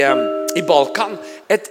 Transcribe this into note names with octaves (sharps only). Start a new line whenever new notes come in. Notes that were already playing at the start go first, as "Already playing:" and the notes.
D#4 G4 D#5 E6 F7